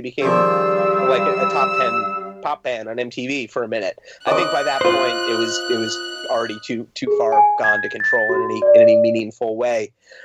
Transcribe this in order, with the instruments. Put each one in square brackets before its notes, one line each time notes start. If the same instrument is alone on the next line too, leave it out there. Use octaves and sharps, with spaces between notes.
[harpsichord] D#3 F3 [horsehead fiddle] G3 F5 [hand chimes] C#4 G#4 D5 [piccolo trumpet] E6
[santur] D#5 D6 [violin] F#6
[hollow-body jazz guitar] F4 C5
[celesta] G#4
G#5
G#6
A6
F#4
D5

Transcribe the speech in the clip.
became like a, a top ten pop band on MTV for a minute. I think by that point it was it was already too too far gone to control in any in any meaningful way.